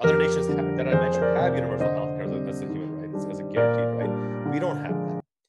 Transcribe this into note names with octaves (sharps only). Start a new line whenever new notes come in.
F2 G4 A#4
D3 G3
F2 G#4 C5
C5
A#4 D5
C3 F3
D3 C5 D#5
G3 C4
D#3
G3 D4
A#2 A#4 D5
G3 D4
D3
F3 G#3